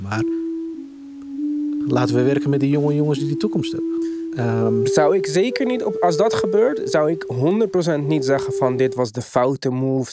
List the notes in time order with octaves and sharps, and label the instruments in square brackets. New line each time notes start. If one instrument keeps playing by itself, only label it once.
[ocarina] E4
C#4
D4
C#4
D4
C#4
E4
G4
B4
A4
G4
G4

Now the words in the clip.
Maar laten we werken met die jonge jongens die de toekomst hebben. Ehm, Zou ik zeker niet, op, als dat gebeurt, zou ik 100% niet zeggen van dit was de foute move.